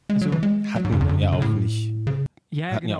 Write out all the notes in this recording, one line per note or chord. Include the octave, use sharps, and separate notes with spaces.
G#3
F#3
E3
G#3
F#3
G#2
F#2
E2
F#2
B2
A2
C#3